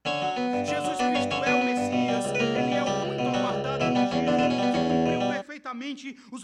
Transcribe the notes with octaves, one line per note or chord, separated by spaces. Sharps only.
D3 C#4 C#5
F#3
B3
G2
D3
F#3
B3 D4 D5
G2 C#4 C#5
D3 C#4 C#5
F#3 B3 B4
B3
G2
B2
G3
C#2
B4
C#2 A#3 A#4
B2
G3
C#2 G3 G4
C#2
B2
F#3 G3 F#4
C#2
C#2
B2 E3 E4
G3 B3
E2 C#4
E2 D3 D4
D3 D4
B2
C#4
G3 B3
E2 C#4
E2
B2
G3